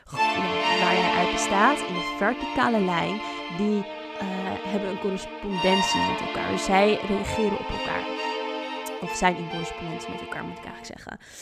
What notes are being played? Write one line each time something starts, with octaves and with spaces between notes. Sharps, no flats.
A3 D4 F4 A4 A5
A#5
D4 F4 A4 C6
A#5
C6
A#3 D#4 A4
A3 D4 F4 A#5
C4 D#4 A4 A5
A#5
A#5
A#5
A#3 F4 A4 A5
G5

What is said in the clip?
ja, waar jij uit bestaat, in de verticale lijn, die uh, hebben een correspondentie met elkaar. Dus zij reageren op elkaar. Of zijn in correspondentie met elkaar, moet ik eigenlijk zeggen.